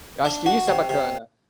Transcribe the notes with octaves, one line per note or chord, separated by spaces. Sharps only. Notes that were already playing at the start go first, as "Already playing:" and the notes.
D4
F#4
C3
C3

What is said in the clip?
Eu acho que isso é bacana